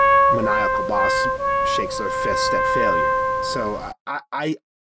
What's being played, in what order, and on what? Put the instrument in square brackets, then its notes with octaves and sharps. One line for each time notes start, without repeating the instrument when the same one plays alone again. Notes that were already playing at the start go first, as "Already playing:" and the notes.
Already playing: [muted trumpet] C#5
C5
C5
C#5
C5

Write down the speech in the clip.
maniacal boss shakes their fist at failure? So I, I